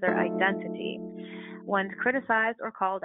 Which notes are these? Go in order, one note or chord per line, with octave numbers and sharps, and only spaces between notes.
F#3 A3 D#4 F4 A4 E5